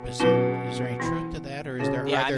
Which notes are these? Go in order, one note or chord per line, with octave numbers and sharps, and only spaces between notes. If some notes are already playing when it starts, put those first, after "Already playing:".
Already playing: B2
B2 F#3 C#4 F#4 B4
E3 B3 E4
C#3 C#4 F#4 C#5